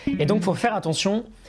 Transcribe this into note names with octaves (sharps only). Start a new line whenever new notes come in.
C#4
F#3
D4
F3